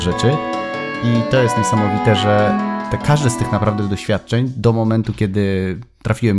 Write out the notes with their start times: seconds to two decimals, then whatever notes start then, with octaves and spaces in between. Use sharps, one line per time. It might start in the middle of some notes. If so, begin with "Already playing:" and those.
Already playing: A2
0.11 B3 C#5
0.32 B3
0.53 D3
0.74 D3
0.94 D4
1.15 D4
1.36 F#4 B4
1.56 F#3
1.77 B3 G#4
1.97 B3
2.17 C#3 F#4
2.38 G#3
2.58 G#3 E4
2.80 C#3
3.00 B2 D4
3.21 E4
3.41 B2 F#4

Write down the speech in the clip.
rzeczy. I to jest niesamowite, że te, każde z tych naprawdę doświadczeń do momentu, kiedy trafiłem